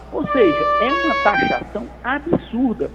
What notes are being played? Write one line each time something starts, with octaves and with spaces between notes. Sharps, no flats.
D5
C#5
G5